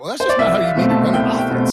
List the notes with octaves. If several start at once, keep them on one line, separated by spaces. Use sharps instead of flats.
C5
D5
C2 E5
F5
B2 A3 C4
A5
C2 G5
G5
B2 A3 C4